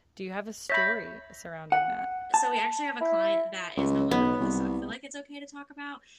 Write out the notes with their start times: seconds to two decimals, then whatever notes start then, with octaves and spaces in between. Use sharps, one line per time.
0.70 C#5 E5 B5 G6 A#6 B6
1.72 F#5
2.34 A5
3.01 E4
3.77 C#2
4.11 B1 B3
4.40 C2